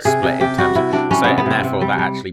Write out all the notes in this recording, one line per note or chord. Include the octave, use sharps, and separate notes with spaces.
C3 G#4
C3
C3 G4
G3 F#4
C3 E4
C3 D4
G3 C#4
C3 B3
B3
C3 C4
C3
G3
G3